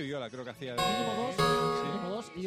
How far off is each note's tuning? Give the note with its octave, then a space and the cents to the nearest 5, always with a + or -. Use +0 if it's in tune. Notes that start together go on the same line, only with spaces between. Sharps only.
F#4 +0 C#5 -40
A#3 +45 G#4 +0 C#5 +0